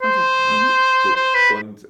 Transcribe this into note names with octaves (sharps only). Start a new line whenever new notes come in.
C5
C5
B4